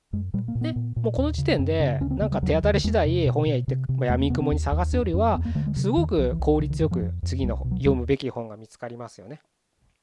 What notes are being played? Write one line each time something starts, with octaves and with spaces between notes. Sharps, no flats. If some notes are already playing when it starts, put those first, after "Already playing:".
F#2 G#3
A#2 G3
A#3
A#2
B3
A#2
A#2
D#2
C#3
F#2 C4
C#3 D4
D2 C#4
C4
C#3 B3
G3
D#2 F#3
F#3
D#2 D3
D3
E2 G#3
C3
B2
B2
C3
C3
E2 A3
A#3
C3 B3
C4
D#2
D#2
F2 D4
F2 C#4
D#2 B3
A#3
D3 A3
G#3
C3 F#3
E2 D#3
C2 F3
E3
C2
C#3 E3
D#3
F#2 D#3
F3
F2
F2
C2 G3
B2
F#3
D#2 G3